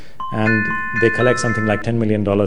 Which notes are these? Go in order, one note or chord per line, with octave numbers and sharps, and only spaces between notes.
C6
F#6 A6 C7 D#7
C6
F#6 A6 C7 D#7
E6
A6 C7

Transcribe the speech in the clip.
And they collect something like $10 million